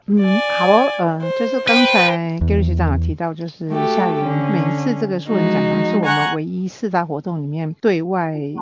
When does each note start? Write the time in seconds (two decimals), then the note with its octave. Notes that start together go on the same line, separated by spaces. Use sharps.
0.21 D5 G#5
1.22 C5
1.68 B4 C5 G5
2.41 E2
3.70 A3 F#4 G4 A4
4.22 D3 C#4
5.28 F3 G#3 D#4 F#4
6.04 F#5 G#5 A#5 C#6 F#6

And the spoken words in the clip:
嗯，好哦，呃，就是刚才 Gary 学长有提到，就是夏云每一次这个素人讲堂是我们唯一四大活动里面对外，